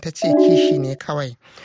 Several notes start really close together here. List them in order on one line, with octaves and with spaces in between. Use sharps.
E5 D4 D5 D#4 F#4